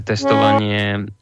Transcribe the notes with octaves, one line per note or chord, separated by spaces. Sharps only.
C#4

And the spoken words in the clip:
testovanie